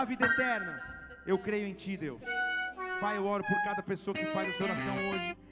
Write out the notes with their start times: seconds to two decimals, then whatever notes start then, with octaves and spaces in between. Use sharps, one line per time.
0.22 F6 G6 A#6
2.25 F#5
2.77 F#4
3.42 G#5
4.15 D#4
4.44 B4
4.61 A3
4.77 C3
4.97 C#5
5.12 F4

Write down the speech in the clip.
a vida eterna. Eu creio em Ti, Eu Deus. Pai, eu oro por cada pessoa que faz essa oração hoje,